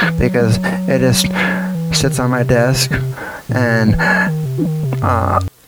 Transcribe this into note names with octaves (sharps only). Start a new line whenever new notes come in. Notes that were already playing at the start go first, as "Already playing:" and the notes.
E3
F#3
F#3
E3
D#3
C3
C3
A2
B2
E3
F#3
D#3
C3
E3
D#3
C3
F#2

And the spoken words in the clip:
because it just sits on my desk and uh,